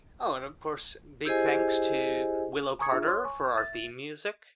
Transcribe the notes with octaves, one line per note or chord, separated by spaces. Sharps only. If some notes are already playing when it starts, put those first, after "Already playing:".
E4 G4 G#4 C5 D#5 G#5
G#5 A#5 C#6 D#6 G#6 C#7
D4 F4 G#4 E5
C#5 C6 D6
G#5 C#6
E5 A6